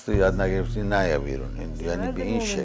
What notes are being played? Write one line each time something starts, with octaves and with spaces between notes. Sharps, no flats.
E1 A#2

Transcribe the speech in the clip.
تو یاد نگرفتی نه بیرون. این یعنی به این شکل.